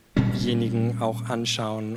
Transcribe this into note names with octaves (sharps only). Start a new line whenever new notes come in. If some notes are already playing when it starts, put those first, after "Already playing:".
A#2 G3 C4 C#4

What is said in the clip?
diejenigen auch anschauen